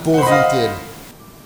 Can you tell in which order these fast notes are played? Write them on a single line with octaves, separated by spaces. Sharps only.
F#5 C5 B5 D#5 F5